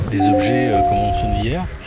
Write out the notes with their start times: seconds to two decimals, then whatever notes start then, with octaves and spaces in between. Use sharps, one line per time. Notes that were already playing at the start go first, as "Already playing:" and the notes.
Already playing: G4
0.13 D4
0.20 F#5
0.33 C5
0.46 F5
0.53 D4
0.73 F#4 F5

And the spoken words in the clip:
objets euh, comme on se dit hier.